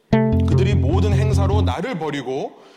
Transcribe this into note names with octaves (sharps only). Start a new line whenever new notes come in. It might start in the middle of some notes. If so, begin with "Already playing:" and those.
C3 A3
F2
C3
F2
F2
C3
F2
F2